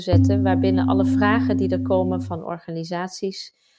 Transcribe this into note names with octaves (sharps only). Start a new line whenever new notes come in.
G2 C4